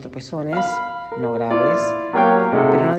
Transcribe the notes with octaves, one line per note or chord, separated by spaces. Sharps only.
F5 B5
A#4
E4 F4 D5
F#3 A#3 G4 C#5 F5 G5
C3 G#3 D#4 F#4 A4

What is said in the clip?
tropezones, no graves, pero no